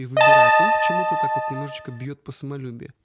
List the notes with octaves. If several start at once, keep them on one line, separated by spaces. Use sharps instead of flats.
D#5 A5